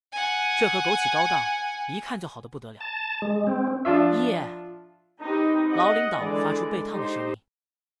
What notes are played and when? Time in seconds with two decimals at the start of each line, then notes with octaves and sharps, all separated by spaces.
0.12 F#5 G#5
2.80 A5
3.22 G#3
3.47 C4
3.85 F3 D4 F4 E5
5.23 C4 D#4 G4 B4
5.70 D#5 F#5
6.17 D3 E3 G#3 D5
6.90 D#4 G4 C5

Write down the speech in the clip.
这盒枸杞高档，一看就好的不得了。耶！老领导发出被烫的声音。